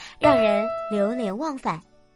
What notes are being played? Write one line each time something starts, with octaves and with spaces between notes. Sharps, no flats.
E5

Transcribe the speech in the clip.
让人流连忘返。